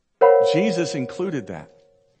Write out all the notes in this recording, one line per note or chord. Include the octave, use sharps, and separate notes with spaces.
A#4 C5 C#5 F5 F#5 B5